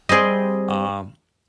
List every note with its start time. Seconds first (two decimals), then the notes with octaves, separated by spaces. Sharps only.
0.09 G3 C4 G#4 D#5